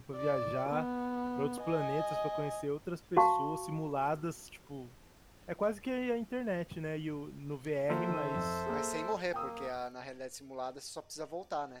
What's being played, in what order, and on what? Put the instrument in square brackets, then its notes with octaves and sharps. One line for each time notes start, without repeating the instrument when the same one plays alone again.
[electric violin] D5
B3
D#5 G#5
[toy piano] F#4 F5 A5 C#6
[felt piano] F3 A#3 F#4 [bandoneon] A4 C5 E5
[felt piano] D#3 D#7
F2
A#3 G#4
[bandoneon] A#3 [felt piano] G5 D#6 E6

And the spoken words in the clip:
pra viajar pra outros planetas, pra conhecer outras pessoas simuladas, tipo. É quase que a internet, né? E o, no VR, mas. Mas sem morrer, porque a- na realidade simulada você só precisa voltar, né?